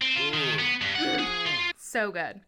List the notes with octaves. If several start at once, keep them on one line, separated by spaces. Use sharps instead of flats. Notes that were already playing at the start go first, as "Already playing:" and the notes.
C4
F4
D#3
B3
G2
F#5
G#4
F4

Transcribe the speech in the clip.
Ooh, so good.